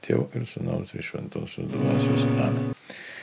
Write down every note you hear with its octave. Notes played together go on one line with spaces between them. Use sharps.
A#2 C#3 B3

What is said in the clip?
Tėvo ir Sūnaus ir Šventosios Dvasios. Amen.